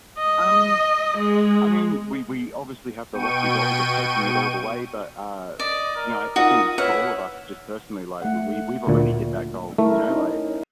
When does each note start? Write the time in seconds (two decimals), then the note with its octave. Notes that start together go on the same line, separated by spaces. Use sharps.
0.18 D#5
1.17 G#3
3.12 B2 G5 C#6 D#7
5.60 D5 D#5
5.96 A#4
6.36 D#4 F4 F#4 A#4 D#6
6.78 E4 B4 C#5 F#5 F6
8.22 A3 F#5
8.87 D2 A#2
9.78 A3 E4 A#4
10.09 C#4 D#4